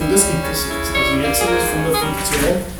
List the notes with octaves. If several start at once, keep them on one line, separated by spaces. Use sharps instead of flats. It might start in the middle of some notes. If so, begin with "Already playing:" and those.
Already playing: G3 E4
C#4
C#3
E4
G3 C#5
A#3
G#4
G#2 A#4
C#4
G#4
G3 A#4